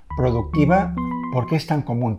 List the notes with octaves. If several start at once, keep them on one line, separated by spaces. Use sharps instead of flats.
D2 B5
F3 C#6
B3 C6
B5
C6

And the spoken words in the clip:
productiva, ¿por qué es tan común?